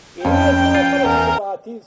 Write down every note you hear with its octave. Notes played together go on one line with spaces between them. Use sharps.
F2 C#4 B4 G5
F4
E2 A#4